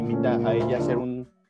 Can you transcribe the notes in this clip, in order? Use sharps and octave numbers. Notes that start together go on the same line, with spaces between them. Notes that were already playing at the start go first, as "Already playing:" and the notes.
Already playing: A#2 D3
A3 C#4
C#2
C#3 F3 A#3
D2
C#3 F3 A#3 D4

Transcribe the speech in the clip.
invita a ella a hacer un,